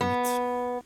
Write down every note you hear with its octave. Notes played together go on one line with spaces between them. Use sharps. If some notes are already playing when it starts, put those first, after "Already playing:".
B3